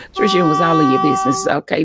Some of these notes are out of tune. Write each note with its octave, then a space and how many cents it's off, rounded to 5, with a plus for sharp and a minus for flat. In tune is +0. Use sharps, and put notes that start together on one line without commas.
G4 -30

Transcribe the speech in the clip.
Trish M was all in your business. Okay.